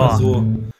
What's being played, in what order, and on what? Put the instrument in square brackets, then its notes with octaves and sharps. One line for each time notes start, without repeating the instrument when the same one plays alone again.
[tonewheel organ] C3
G#2
G#2
A2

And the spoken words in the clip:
mal so.